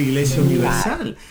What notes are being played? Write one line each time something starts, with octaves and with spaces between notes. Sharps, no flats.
C3
C4
F3